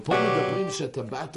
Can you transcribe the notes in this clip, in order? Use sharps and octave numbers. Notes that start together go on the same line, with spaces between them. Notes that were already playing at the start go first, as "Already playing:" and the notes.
B2 F#3 B3 F#4 G4 D5